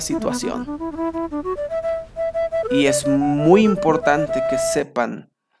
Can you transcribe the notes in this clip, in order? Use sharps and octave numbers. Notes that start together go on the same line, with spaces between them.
E4
A3
B3
B3
B3
D4
E4
D4
E4
E4
D4
F#4
D5
E5
E5
E5
E5
E5
A4
B4
D5
D5
F#5
E5
B4
A4
D5
B4
E5
D5
E5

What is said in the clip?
situación. Y es muy importante que sepan